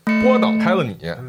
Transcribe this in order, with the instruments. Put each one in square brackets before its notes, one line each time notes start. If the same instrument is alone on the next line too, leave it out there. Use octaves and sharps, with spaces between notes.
[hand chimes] A3 C#7